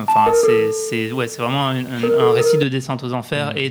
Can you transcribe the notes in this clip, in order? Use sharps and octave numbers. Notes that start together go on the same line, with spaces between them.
A5
A#4
A4
A#4
A4
A#4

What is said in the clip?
Enfin, c'est c'est ouais, c'est vraiment un, un- un récit de descente aux enfers et